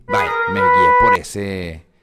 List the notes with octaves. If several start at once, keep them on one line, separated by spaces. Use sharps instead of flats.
B4
G#4
A#4
A#4
B4